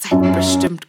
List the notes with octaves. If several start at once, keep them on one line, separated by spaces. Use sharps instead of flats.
F#2